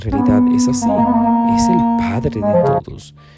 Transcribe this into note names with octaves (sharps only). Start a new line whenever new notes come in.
C#4
B3
A#3
G#3
A#3
B3
A#3
G#3
F3
C#3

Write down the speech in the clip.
realidad es así, es el Padre de todos,